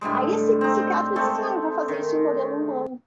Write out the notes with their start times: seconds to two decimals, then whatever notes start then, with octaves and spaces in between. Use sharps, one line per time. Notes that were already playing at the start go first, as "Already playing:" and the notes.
0.01 A2 D3 G3 G#3
0.61 C4 D#4
1.16 G#3 A3 C4 A4
1.88 D#3